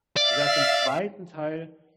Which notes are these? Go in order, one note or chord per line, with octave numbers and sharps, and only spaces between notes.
D5 E5 F5